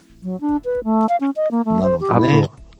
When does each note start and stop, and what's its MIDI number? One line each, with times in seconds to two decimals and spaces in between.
0.23 0.39 54
0.41 0.57 62
0.65 0.84 71
0.84 1.06 57
1.09 1.16 77
1.21 1.30 61
1.36 1.50 75
1.51 1.62 58
1.65 1.80 57
1.82 1.96 72
2.01 2.11 67
2.15 2.40 64